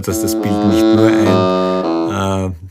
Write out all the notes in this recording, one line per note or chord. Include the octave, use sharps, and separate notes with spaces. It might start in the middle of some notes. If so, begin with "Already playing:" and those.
A2
G#2
A2
A2
F#2
E2